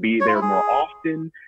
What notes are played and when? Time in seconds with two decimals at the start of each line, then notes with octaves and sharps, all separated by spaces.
0.21 C#5
0.27 F4
0.34 E4
0.41 G#4